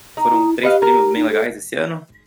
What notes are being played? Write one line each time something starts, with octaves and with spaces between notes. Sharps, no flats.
D#4
E4
G4 B4 D#5 F5
A#4
D#4
A4